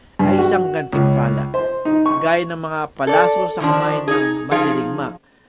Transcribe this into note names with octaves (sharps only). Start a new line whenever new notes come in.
G2
F#4
C#2
C5
D#4
C#6
A4 D5
D#3 F3 D4
D#4 G#4
F3 D#4 G#4 F5